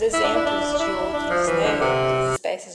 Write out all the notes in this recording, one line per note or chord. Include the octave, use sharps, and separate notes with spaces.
E4
D4
E4
D4
D4
E4
D4
F3
E3
D3
C3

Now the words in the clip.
exemplos de outros, né, das espécies